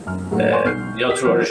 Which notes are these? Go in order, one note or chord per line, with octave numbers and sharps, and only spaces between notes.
F#2 F6
A2 F#3 A3 A#3 D4 F#4
B4 D5 F#5 G#5 C6 C#6
B1 C#6 F6 G6 C7
G4 B6
E3 F#3 C4 C5 F6